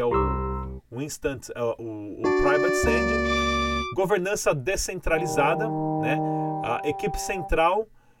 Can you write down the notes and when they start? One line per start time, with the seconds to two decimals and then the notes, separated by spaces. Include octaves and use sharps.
0.11 C2 G4 A#5 C6 D6 E6
2.24 D4 F#4 D5
2.83 C#2 A#3
3.27 D6
5.08 D#3 G3